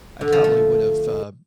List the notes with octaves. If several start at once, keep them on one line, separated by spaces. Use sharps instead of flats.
D3
F3
A3